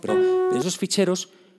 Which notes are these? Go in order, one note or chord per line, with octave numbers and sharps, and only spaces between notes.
F#4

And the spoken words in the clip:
Pero, pero esos ficheros,